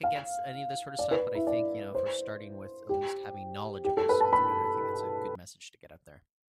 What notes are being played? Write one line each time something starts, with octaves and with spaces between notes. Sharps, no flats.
F5
D5
B4
E4
D5
C5
G4
G4
A4
B4
A5
B5